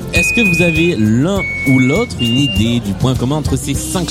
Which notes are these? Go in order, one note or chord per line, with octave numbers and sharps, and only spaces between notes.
D#7
C#7
F7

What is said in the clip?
Est-ce que vous avez l'un ou l'autre une idée du point commun entre ces cinq